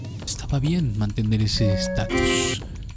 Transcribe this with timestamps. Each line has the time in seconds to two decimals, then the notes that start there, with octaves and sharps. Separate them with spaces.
1.57 F#3 C#5
2.09 C4 F4 G4